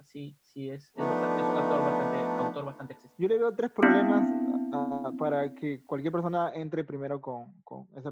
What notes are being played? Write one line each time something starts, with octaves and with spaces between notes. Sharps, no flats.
F3 A3 B3 D4 D#4
B3 C4 D4 E4